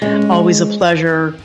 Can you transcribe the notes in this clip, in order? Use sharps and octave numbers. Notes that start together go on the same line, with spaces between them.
G#3 C#4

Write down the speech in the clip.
Always a pleasure.